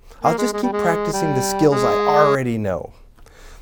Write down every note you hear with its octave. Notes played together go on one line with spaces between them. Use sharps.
A#3
G#3
G#3
G3
G#3
G3
G#3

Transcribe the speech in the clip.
I'll just keep practicing the skills I already know.